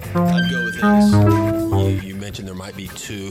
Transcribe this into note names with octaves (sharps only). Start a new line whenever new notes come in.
F3
G6
G#3
G#2
E4
G2